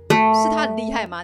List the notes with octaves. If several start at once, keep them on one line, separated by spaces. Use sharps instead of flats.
A3